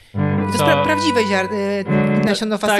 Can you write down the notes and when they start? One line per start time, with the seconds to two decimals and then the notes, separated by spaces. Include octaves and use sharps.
0.15 G2 D3
0.43 B4
1.86 D3 F#3 G#3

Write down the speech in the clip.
I to, to jest pra prawdziwe ziar- y, nasiono fasoli?